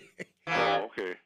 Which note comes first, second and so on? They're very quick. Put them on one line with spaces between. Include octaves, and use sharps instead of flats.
E3 A#3 G2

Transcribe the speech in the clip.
Oh, okay.